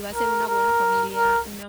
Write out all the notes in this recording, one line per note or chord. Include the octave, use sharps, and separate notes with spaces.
A#4
A#4
A#4